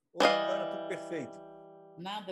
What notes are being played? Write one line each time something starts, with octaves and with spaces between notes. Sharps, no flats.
E3 G3 D#5 F5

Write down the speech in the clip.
Ou, ou era tudo perfeito? Nada